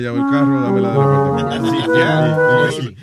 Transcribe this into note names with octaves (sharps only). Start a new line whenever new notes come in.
C#4
G3
C#3
A#3
E4
B4
D#3
B4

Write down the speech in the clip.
llave del carro, dame la del apartamento. Sí, sí, Yeah. sí, sí. Como Sí.